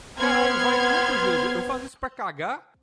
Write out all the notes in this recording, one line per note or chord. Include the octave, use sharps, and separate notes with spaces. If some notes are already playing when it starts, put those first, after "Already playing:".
B3 C4 C6 F6 G#6